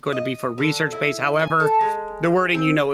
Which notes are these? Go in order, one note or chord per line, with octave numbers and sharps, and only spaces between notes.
D#5
D3
E4
G#5
A4
G#3
C4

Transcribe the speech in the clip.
going to be for research base. However, the wording, you know,